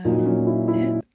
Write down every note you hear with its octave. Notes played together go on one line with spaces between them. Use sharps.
A#2 F#3 D#4
C#4
E4
E4